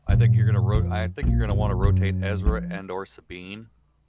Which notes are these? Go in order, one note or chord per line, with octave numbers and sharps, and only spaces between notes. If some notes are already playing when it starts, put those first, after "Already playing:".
G2 A#2
F2
A#1 A#3
A#1 F#2
F#2
F3 D4